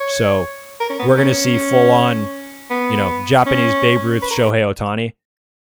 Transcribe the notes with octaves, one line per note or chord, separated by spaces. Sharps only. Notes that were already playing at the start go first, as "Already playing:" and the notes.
Already playing: C#5
A#4
C#4
B3
C#4
B3
C#4
B4
A#4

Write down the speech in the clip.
So we're gonna see full on, you know, Japanese Babe Ruth Shohei Ohtani.